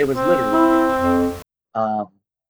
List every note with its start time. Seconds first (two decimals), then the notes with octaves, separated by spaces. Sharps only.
0.14 C4
0.51 E4
0.96 F2